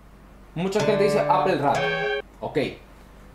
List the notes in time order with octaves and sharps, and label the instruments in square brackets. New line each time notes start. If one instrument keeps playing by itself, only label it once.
[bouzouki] D3
[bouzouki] E3 [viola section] G#4 C#5 G5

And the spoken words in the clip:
mucha gente dice Apple rata. Ok.